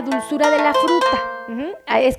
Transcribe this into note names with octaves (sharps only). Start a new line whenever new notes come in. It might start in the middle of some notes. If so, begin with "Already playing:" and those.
Already playing: E3
A3
A#4
A3
C5
B4
A#3 C5